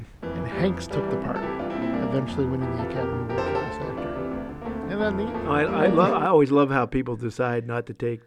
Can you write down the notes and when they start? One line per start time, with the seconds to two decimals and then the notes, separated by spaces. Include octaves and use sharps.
0.22 F2 E3
0.40 E3
0.52 G3
0.57 F2 F3
0.74 E3
0.91 C2 E3 G3
1.08 C3 E3
1.25 C2
1.36 A4
1.42 C3 E3 E4 G4
1.59 C2 D4 F4
1.70 C4 E4
1.76 A#2
1.82 C4 E4
1.93 C2 A#3 D4
2.11 A#2
2.28 F2
2.44 C3 E3
2.61 F2 E4 G4
2.78 C3 E3 F4 A4
2.95 F2 G4 A#4
3.12 D3
3.29 F2 G4 A#4
3.38 A4 C5
3.46 D3 G4 A#4
3.55 A4 C5
3.64 D2
3.81 C3 E3
3.97 D2 D4 F4
4.15 C3 E3
4.31 D2
4.49 D3
4.62 A#3
4.65 D2 A3 C4
4.83 D3
4.99 F2 F3 A3
5.17 E3
5.28 A#3
5.34 F2 F3 A3
5.51 E3
5.67 G2 G3 A#3
5.85 E3 A#3 D4
6.02 G3 A#3